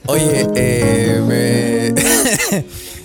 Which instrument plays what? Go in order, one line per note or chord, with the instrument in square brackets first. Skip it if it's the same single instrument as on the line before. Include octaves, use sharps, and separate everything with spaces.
[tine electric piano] E3 D#4
G#3
G#1
G#2 C#4
E3 C#4
G#3
A#2
A#3
C#4
E4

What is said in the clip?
Oye, eh, me